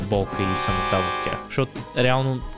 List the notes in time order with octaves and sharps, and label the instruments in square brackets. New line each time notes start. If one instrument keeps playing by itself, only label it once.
[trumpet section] G3 F#4 C5 G#5 D6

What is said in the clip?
болка и самота в тях. Защото реално